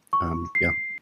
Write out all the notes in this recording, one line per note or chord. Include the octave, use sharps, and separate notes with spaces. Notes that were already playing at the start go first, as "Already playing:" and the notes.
C#6
C7